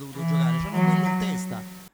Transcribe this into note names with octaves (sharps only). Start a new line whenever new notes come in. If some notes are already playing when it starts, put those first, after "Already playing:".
E3
F#3